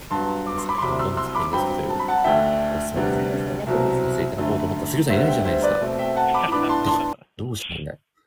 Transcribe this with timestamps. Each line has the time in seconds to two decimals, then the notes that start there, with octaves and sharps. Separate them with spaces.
0.11 G2 F#3 B3 A5 C6
0.47 D6
0.58 C6
0.69 B5 D6
0.78 C6
0.81 C2 C3 F#3 B5 D6
0.99 C6 E6
1.17 C6 E6
1.35 B5 D6
1.53 G2 F#3 C4 G5 B5
1.89 A5
1.99 B5
2.08 F#5 A5
2.24 D2 D3 A3 D4 E5 G5
2.96 D2 C3 G3 B3 D4
3.66 C2 B2 F#3 C4
4.38 F#2 D3 A3
5.10 D2 D3 G3 B3 C5 E5
5.27 E5 G5
5.45 C5 E5
5.62 B4 D5
5.81 B2 A3 C4
5.99 E5 G5
6.16 F#5 A5
6.34 B5 D6
6.52 A2 E3 B3 D4 B5 D6
6.69 A5 C6
6.88 A5 C6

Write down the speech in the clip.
この作品はどんな作品ですかというご質問をね、杉浦さんいなくないですか？させていただこうと思ったら、杉浦さんいないじゃないですか。どどうしたんだ